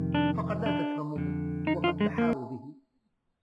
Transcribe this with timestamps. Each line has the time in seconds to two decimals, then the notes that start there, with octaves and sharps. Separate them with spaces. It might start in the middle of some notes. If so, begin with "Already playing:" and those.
Already playing: F2 C3 D#3
0.15 D4
0.66 D4
1.16 F2 D3
1.67 D#4
1.84 F4
2.01 G#3
2.18 A#3